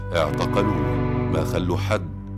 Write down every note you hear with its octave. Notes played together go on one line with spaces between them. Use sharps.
B2 D3 B3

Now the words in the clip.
اعتقلوه. ما خلوا حد